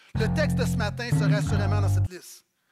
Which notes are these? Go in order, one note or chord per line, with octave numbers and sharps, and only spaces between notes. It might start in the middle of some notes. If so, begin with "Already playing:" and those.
F1
D3 D#3 C4 C#4
G1 G2